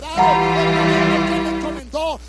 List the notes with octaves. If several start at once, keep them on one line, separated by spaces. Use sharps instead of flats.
E3 G3 F4 F#5 A#5 B5